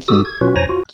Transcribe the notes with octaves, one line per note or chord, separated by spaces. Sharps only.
F#4 G4 A4 D#6 E6
G#6
B2 F#3 C#4 F4 F#4 B4
F2 C5 C#5 G#5 A#5 A#6
F4 F#4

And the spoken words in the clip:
qu'il